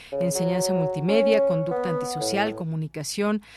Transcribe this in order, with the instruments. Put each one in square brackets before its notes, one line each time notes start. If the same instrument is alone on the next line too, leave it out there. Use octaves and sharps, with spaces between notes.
[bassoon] C#3
F#3
C#4
B3
A2